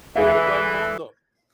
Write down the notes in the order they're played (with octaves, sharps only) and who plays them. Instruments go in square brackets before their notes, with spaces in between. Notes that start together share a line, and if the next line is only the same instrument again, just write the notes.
[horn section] D3 E3 [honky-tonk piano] G#4 E5